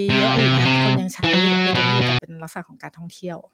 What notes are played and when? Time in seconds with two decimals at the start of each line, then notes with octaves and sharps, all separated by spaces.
0.10 C3
0.38 C3
0.59 B2
0.65 C3
1.24 E3
1.33 F#3
1.74 B2
2.01 B2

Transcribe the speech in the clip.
เยอะอยู่นะ คนยังใช้ไอ้ตัวนี้อยู่แต่เป็นลักษณะของการท่องเที่ยว